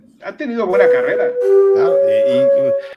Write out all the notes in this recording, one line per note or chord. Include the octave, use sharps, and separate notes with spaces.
B4
G4
C#5